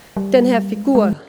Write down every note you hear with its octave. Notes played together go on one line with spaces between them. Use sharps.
G3
G#3
G#3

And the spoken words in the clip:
Den her figur